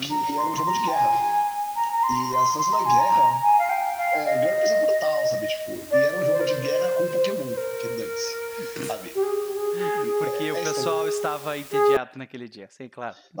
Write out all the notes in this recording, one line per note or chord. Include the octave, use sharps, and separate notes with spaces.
A#5
C6
A#5
G5
G#5
A#5
A#5
C6
C6
C6
A#5
G#5
A#5
G#5
F5
G5
F5
D#5
D5
C5
A#4
C5
C5
A#4
G4
G#4
G#4
G#4
G#4
G#4